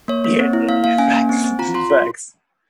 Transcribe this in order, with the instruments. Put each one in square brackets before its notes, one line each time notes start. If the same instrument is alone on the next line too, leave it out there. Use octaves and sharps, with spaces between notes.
[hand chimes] A#3 C#5
A#3
C4
E4
A#3 F5
A#3 F5
C#4 G#5
A#3
C4
C4
F4 A#5
F4 C6
F4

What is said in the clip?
Yeah, yeah, yeah. Facts, facts.